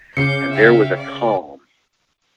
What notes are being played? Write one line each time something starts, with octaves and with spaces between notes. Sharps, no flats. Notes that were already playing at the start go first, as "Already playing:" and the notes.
C#3 D6 G6 C7 C#7
E5 F5 G5
D5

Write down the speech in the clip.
and there was a calm.